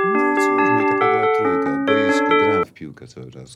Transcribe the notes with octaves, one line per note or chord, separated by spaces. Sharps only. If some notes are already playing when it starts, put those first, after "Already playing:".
Already playing: G4
D4
G4
D4 A5
G4
A4 F#5
A4
C#4
C#4
A4 C#5
D4
A4